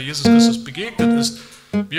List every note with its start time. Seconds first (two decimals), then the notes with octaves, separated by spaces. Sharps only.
0.25 A#3
0.99 A#3
1.73 G#3